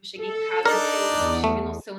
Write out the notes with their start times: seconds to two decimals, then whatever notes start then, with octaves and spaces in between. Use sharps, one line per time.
0.22 A4
0.66 D4 D#4 A#4 D5
1.15 E2
1.44 A3